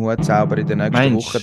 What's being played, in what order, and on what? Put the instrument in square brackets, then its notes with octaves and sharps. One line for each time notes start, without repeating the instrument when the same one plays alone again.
[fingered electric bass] D3 E3 G3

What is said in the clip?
Hut zaubern in den nächsten Meinst Wochen.